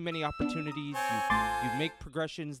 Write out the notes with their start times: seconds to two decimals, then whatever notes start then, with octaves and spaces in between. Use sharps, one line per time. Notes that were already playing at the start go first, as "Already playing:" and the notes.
0.11 E6
0.41 B3 D4
0.68 A#5 D#6
0.94 C4 C#5 G#5
1.30 A1 A3 F4 A4 C5 C6 D6 A6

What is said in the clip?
many opportunities you you make progressions